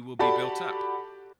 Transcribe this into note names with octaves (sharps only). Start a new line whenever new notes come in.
F#4 G4 A4 D5 A5 B5